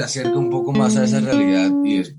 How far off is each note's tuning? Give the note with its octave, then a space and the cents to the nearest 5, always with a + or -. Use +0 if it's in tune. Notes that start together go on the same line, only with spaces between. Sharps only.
F4 -5
A3 -35
C#4 +40